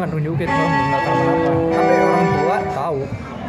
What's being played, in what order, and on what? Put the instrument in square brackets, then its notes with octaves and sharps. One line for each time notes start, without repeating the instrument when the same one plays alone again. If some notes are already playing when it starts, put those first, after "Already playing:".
[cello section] C#4 [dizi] A5
[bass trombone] E3
[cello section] G3 [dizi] F#5